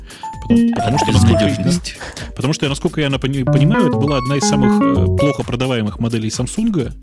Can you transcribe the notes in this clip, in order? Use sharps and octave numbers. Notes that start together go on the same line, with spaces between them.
A5
A#3
F5
A5
F#2
E5
F3
D3
B3
A2
C#6
G#3
G#3
C#4
F#2
C#5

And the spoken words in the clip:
Потому, потому, что, насколько, потому что, насколько я понимаю, это была одна из самых э, плохо продаваемых моделей Samsung,